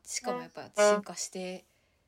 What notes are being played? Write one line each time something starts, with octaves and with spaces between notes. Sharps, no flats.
B3
G#3